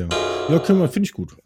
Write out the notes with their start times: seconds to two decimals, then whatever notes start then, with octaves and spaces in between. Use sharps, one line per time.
0.11 B1 F#2 F4 G#4 G5 A#5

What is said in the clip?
ja. Ja, können wir, finde ich gut.